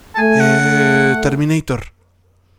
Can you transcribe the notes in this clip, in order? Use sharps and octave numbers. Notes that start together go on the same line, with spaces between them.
A5
A3 G#5
F#5
A3